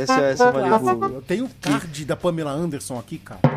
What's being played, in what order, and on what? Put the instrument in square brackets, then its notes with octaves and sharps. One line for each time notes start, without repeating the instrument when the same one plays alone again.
[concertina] C4 C5
B3 B4
A3 A4
F#4
G4